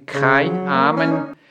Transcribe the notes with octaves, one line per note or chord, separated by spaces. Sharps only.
C#3
F#3
A#3
C#4
D#4